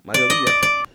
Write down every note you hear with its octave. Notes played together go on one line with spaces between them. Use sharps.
D5
D#5
D5
D5